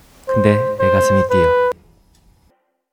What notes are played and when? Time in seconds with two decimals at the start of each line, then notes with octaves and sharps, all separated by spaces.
0.29 C5
0.80 C5
1.30 B4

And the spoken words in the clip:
근데 내 가슴이 뛰어.